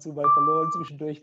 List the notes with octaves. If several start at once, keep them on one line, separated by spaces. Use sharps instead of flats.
D6